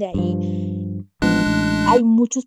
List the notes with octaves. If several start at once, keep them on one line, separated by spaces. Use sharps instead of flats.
G2 F3
A1 F3 G#3 B3 D4 F#6
A1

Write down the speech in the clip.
de ahí. Hay muchos